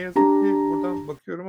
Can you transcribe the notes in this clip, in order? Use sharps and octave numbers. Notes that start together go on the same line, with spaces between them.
D4 G4 A#5